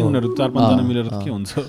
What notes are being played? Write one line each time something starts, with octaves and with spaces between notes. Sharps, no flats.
F#4
D4
B3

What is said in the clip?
उनीहरू चार पाँचजना मिलेर के हुन्छ?